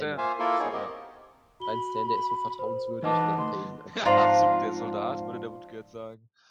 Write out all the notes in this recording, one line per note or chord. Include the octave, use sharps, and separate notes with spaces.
A#3 F4 C5 E5 F5 G#5
A#3 E4 F4 A4 A#4
B3 D#4 G#4 C#5
C4 G4 A#4 D#5
F#4 B5 G7
A#4 C5
E3 D#4 B4 D#5 F#5 A5 D6
D2 C6
G#2 F3 C4 D4 F4 A#5